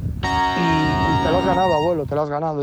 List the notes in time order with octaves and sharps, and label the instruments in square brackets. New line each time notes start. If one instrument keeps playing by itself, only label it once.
[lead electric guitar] C#4 F#4 [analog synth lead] A#5